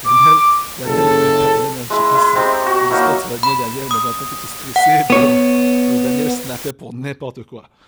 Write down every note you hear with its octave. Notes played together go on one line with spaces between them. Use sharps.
D6
F#1 A4
G#3 E4
E4
C4 D#4 G4 G5
F#4 C#6
F#3 A#3 D#4 E4
B5
D#6
F#5
B3 C#5